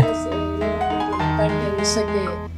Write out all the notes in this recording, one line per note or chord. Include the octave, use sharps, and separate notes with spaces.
D#4 E5
D#4
G#3 E5
F#5
D#4
G#5
C6
D#3 A5
G#3
G#3
G#3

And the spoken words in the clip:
Él iba a complementar que dice que,